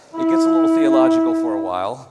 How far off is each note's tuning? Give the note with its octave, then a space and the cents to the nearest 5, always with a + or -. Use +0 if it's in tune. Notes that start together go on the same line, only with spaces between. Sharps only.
E4 -20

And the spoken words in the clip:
It gets a little theological for a while.